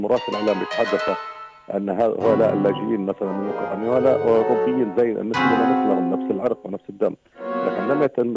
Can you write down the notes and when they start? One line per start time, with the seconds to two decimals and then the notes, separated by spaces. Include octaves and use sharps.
0.16 B4 A#5
0.32 F#5 C6
0.47 G#4 B5
0.71 D#5 G#5 B5 D#6
0.85 G#4 E5 C6 F#6
0.99 A4
2.20 D3 F#3 C4 F#4 G4 B4
3.20 C4 D4 D#4 G4 B4
3.39 F3 A#3 D#4 G#4 A#4 C5
3.79 G#2 D3 D#4 F#5
4.31 F#3 D#4 F#4 A4
5.34 C4 F4 F#4 G#4 B4
7.38 F#3 A#3 B3 F4 F#4 C#5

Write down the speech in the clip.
مراسل إعلام يتحدث أن هؤلاء اللاجئين مثلا من أوكرانيا هؤلاء أوروبيين زي مثلنا مثلهم نفس العرق ونفس الدم. لكن عندما يتم